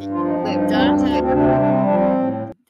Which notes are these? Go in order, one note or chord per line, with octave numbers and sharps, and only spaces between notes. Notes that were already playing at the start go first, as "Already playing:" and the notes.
Already playing: G2
F3 F4
D#4
G2 C4
D#4
D2 C4
D4
D2 C4
D4
C4
C3 D4
C4
G3 D4
C4
F3 D4
C4
A2